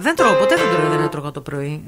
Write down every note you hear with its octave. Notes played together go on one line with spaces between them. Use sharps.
C4 G#4 C5
E3 F3 F4 A4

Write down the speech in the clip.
Δεν τρώω. Ποτέ δεν, τρώω, δεν έτρωγα το πρωί.